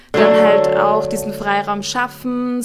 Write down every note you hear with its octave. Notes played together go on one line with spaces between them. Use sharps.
D3 F#3 A3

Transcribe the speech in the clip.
dann halt auch diesen Freiraum schaffen,